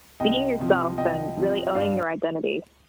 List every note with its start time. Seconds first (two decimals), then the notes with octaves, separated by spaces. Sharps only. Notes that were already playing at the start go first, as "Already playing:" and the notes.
0.20 C2 D#5 G5
0.59 C3 F3
0.98 C2 D#5 G5
1.37 C3 F3
1.75 G2 D5 F5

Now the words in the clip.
being yourself and really owning your identity.